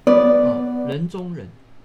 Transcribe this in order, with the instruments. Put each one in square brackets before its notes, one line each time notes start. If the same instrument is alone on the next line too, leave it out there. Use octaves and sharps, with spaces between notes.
[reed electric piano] B3 [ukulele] D5